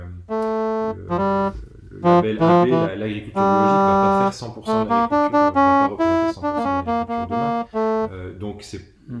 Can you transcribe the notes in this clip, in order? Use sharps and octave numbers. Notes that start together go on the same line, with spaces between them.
A3
F3
G3
F3
E3
F3
E3
G3
A3
A#3
D4
D4
C#4
E4
D4
A#3
C#4
A#3
A#3
A#3
A3